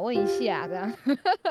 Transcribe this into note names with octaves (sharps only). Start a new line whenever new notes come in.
F4 G4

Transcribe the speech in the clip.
问一下这样。